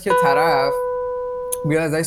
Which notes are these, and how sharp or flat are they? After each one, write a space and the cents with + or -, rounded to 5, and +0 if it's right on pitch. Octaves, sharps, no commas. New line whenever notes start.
B4 +10